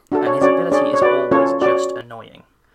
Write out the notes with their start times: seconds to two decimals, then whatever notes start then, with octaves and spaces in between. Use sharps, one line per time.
0.12 D4 F#4 A4
0.27 C#5
0.41 C#4 F#4 C#5 D5
0.71 D4 G#4 C#5 D5
0.94 C#5
1.02 F#4 B4 D5
1.31 C#4 F4 A4 C#5
1.62 F#4 C#5 D5